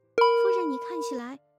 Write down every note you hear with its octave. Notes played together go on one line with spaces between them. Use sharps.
A#4 B5